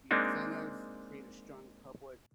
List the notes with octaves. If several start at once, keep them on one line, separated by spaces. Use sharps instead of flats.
G#3 A#3 C4 D4 D#4